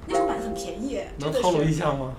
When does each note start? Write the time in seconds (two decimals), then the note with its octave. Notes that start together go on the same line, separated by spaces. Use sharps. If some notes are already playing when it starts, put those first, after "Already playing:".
0.11 E4 G4 A#4 C5 F5 G5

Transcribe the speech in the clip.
那时候买的很便宜，能真的是透露一下吗？